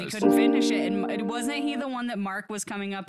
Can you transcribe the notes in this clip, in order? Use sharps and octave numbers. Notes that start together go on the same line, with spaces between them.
A#3 D4 G4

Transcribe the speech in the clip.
he couldn't finish it, and it wasn't he the one that Mark was coming up